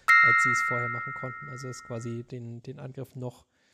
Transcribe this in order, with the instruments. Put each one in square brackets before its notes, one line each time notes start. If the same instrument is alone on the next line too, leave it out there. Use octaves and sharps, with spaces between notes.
[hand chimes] E6 F6 A#6 C7